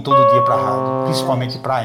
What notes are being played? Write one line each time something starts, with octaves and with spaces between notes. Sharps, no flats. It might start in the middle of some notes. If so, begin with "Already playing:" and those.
C#5 C#6
C3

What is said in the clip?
todo dia para rádio, principalmente para a